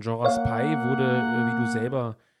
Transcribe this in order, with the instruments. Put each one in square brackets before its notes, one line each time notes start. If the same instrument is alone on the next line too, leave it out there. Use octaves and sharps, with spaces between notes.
[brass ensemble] A#3 F#5 [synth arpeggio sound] C#5 F5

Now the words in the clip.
Joras Pai wurde, äh, wie du selber,